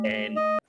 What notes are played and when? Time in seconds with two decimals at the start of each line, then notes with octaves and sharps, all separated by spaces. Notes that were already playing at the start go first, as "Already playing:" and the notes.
Already playing: A3
0.36 D#5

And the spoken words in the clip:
And